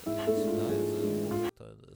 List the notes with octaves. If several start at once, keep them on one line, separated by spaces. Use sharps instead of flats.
G#2 E4 E5
A3 A4
G#3 D4
F4
G#2 G#4
G#3 D4
F4